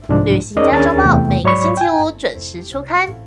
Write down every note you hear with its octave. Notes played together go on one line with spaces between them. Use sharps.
C2 G#2 F3 G#3 D4
C#4 D#4 G#4 A#4 D5 D#5
D#2 C#4 D4 G#4 A#4 A6
E2 C3 A3 G5
G#2 F#3 C#5 D5 B5 C#6
G5 G#5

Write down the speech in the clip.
《旅行家周报》每个星期五准时出刊，